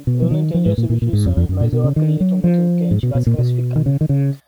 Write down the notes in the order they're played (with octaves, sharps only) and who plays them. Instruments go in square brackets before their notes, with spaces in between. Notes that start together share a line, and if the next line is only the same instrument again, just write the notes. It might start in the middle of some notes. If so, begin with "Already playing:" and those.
[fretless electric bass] B2
F3
D#3
F3
G#2
A#2
A#2
A#2
G#2
F2
F2
F#2
A#2
B2
C#3
D#3
F#3
F3
G#2
B2
B2
A#2
B2
D#3
C#3
D#3
C#3